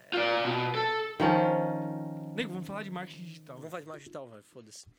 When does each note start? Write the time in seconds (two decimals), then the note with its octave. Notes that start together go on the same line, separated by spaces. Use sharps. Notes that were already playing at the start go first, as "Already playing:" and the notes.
0.13 F4 D5
0.44 B2
0.75 A4
1.20 D#3 F3 C#4